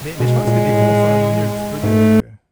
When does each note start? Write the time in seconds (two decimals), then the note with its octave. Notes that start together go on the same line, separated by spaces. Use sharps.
0.20 B2 G#3
0.47 A#2
0.69 A#2
0.74 A2
1.83 G#2 A3